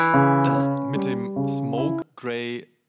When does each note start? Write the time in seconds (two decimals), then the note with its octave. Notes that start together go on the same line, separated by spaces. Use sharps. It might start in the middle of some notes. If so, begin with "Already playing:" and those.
Already playing: E3
0.14 C#3
0.55 C#4
0.95 G3
1.36 C#3
1.78 E4